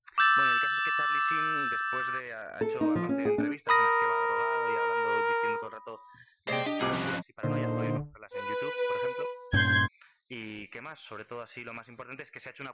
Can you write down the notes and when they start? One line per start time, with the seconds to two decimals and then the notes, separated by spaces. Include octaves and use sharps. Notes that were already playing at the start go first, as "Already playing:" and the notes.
0.18 D6 E6 G6 A6
2.61 A4
2.81 D#4
2.95 F3
3.09 C#4
3.25 G#4
3.38 D4
3.69 A#4 B5 D#6 A#6
6.48 C3 G#3 G#4 C5 D5 G5
6.66 D4 G4 D#5
6.81 C2 C3 F4 G#4 D6
6.93 F3 C#4 F#6
7.43 A#2 D3 D#4 C5
8.35 B4
9.53 G2 A#2 C#4 C6 G6 G#6